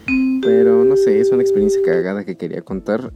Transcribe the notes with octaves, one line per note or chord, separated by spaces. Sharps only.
C4
G4